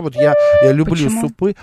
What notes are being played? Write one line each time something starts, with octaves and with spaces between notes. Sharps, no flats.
D5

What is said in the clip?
Вот я, я люблю Почему? супы.